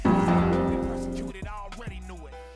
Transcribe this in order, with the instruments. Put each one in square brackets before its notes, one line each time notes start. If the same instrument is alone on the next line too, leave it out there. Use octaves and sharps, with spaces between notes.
[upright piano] A#1 [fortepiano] G2 A#2
[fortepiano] F2 [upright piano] G3
[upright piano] C4